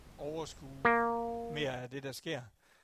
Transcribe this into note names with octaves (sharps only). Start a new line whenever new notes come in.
A#3